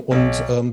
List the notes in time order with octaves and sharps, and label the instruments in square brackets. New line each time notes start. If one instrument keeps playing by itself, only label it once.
[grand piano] B1